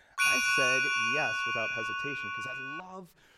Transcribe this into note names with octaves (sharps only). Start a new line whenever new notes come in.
C#6 F#6 D7 D#7 F7